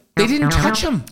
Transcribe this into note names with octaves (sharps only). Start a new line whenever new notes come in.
E3
D3
E3
D3
G3
A3